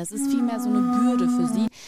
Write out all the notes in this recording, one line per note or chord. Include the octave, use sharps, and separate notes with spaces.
C#4
B3
A3